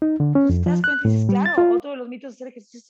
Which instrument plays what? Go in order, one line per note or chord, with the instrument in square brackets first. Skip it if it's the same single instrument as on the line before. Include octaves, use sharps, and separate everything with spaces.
[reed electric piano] D#4
D3
C#4
F2
F3
F#6
A2
G3
A6
F4